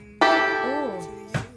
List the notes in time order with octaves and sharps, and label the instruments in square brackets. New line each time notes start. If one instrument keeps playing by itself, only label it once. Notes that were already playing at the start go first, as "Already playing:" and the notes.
[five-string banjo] E4 G4 A4